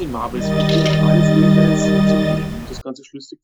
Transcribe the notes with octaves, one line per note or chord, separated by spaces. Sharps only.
D#3 G3 D#5 A6